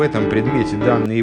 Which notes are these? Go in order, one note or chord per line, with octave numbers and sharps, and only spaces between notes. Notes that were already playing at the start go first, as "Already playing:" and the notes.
Already playing: D#2
D3 G3
D#2
D3 G3